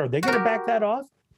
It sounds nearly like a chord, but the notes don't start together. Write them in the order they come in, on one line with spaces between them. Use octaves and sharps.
F#4 A#4 G4